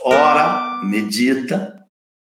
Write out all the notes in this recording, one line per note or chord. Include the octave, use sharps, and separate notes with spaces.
B3 A#4 D6